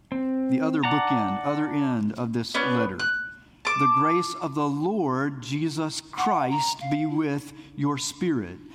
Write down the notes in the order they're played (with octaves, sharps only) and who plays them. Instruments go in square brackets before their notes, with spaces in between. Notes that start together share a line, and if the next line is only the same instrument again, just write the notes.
[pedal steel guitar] C4
D5 F#5 A5 A#5
[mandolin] B3 C#4 D4 B4
F#6
A5 D6
[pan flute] F#5
A#5
F5
E4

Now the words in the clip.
The other bookend, other end of this letter. The grace of the Lord Jesus Christ be with your spirit.